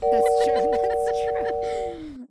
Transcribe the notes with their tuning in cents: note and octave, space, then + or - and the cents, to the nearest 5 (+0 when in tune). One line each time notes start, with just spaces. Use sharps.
A#4 +0 D5 -20 F#5 +25